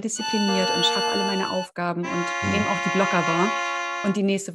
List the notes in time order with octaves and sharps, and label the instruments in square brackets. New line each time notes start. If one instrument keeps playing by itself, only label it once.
[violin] A5 F#6
[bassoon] A#3
[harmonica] C#4 F4